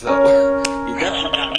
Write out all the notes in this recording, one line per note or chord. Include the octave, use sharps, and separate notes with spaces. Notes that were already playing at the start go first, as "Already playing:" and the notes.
C#4 A#4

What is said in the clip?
so you definitely got